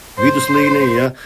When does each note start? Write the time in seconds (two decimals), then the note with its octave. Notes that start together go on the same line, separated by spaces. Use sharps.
0.18 C5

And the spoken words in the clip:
viduslīniju. Ja,